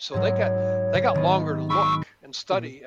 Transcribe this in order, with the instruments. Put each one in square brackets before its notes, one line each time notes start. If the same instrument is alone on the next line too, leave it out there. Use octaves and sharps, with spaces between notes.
[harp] G#2 F#3 [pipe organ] C#5
[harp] D#3 B3
[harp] G#3 B5 D7 [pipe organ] C#6 E6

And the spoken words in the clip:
So they got they got longer to look and study mm-hmm.